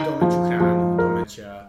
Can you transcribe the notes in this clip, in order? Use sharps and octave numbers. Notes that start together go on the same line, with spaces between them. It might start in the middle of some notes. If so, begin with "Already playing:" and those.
Already playing: D#4
F3
F3
A#4